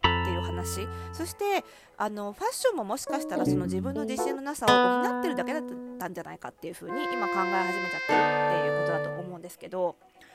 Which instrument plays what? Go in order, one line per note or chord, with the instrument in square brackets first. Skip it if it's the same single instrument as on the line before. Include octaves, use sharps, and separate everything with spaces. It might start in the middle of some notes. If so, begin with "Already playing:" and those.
[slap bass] F2 [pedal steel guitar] A4 A#5 B5
[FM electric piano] D#4 C#5
B3 D4 D#4
C2 D3 F#3
F#2
A3
F4 F#4 A4 B4
[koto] B3
[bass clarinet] F4 [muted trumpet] C5
[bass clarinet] D3 [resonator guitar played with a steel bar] B3 D#4 A4 [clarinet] D5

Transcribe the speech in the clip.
ていう話。そしてあのファッションももしかしたらその自分の自信のなさを補ってるだけだったんじゃないかっていうふうに今考え始めちゃってるっていうことだと思うんですけど。